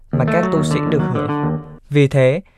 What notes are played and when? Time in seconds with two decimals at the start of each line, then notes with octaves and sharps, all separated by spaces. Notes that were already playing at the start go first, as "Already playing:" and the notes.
0.13 D#2
0.28 A3
0.43 F#3
0.57 D#2
0.71 D3
0.86 D#2
1.00 F#3
1.15 D3
1.29 D3
1.43 D#2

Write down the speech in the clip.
mà các tu sĩ được hưởng. Vì thế,